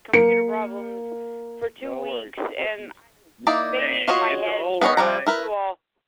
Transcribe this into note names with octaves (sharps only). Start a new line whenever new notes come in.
A#3 C#7
A#3 D#4 E4 D5
F4 F#4 C#5 D#5
B3 G#4 B4 C#5 D#5
F3 G3 G#3 A#5
E4 A#4 B4